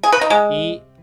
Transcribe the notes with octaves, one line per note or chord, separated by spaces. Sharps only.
G#4
B4
D#4
G#3